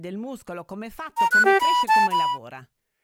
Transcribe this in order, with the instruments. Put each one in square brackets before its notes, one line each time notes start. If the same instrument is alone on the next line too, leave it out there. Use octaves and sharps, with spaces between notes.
[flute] A#5
F#6
G4
B5
A5
B5